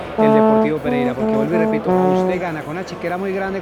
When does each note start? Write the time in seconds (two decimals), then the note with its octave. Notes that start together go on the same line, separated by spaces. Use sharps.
0.18 A3
0.85 B3
1.19 A3
1.53 A3
1.87 F#3